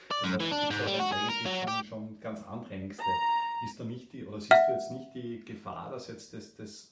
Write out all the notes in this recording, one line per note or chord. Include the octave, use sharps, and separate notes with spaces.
D5
F#2
E3
D4
G#2
G3
F#4
G#4
A#4
F#3
G4
A#5
E5 F#5 F6